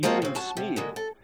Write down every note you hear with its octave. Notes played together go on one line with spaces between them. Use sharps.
F3 G#3 A#3 C4 F4 F#4
C#3 C4
F#2 F#4 A5
C3
D3 G#3 A#3
A4